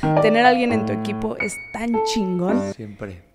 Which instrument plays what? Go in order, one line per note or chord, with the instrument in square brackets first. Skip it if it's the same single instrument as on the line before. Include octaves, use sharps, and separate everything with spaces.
[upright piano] D#3
D5
F5
A2
C#7
A4
G2